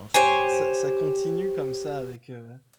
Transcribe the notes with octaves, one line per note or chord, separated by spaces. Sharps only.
G4 C5 C#5 G#5